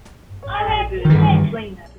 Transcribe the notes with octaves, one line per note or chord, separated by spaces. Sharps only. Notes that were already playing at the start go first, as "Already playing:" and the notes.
G2 D#3 E3